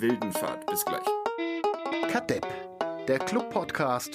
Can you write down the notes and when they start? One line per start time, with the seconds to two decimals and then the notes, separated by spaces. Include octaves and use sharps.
0.10 D#4
0.22 D#4
0.35 D#4
0.48 D#4
0.68 G#4
0.87 F#4
1.07 G#4
1.26 A#4
1.64 G#4
1.74 E4
1.86 C#4
1.93 D#4
2.03 E3
2.43 F#3
2.81 E3
3.20 F#3
3.39 A#3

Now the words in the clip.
wilden Fahrt. Bis gleich. Kadepp, der Club-Podcast